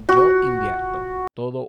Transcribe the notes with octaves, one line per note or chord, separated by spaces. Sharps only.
F#4